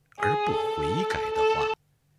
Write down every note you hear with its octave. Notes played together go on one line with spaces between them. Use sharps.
G#4
A4
A4